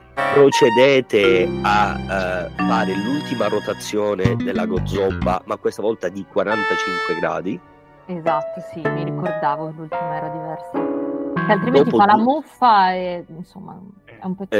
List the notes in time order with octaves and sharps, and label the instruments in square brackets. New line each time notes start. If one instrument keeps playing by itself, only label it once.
[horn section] G#2 C#3 C4 D5 E5 G5
A#5
[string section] C2 E3 G5 [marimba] F4
[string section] B2 A#5 G#6 [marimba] F#3 D4
[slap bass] A#2
B3
A3
G1
G2
F2
B1
[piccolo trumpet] A4 [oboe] A5
[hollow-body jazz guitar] E5
D2 D3 A4 E5
D#5 G#5
[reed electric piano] C5 F5 A#5
C#4 D4 E4 G#4 B4 C#5
E3 F#3 C6 C#6 G6 G#6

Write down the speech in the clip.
procedete a fare l'ultima rotazione della gozzoba ma questa volta di 45 gradi. Esatto, sì, mi ricordavo che l'ultima era diversa. Che altrimenti Dopo fa la muffa e insomma è un peccato.